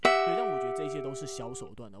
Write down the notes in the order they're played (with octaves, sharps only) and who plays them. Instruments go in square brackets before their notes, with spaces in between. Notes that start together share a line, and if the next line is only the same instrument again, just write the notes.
[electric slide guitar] G4 F#5 [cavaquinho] E5